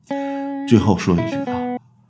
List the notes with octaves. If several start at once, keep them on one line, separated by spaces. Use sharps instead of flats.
C#4
E4
C#4
B3